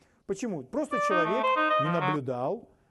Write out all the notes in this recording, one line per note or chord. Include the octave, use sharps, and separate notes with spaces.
D5
D#4
A3
C5
D#4
D#5
F3
F#3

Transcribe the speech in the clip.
Почему? Просто человек не наблюдал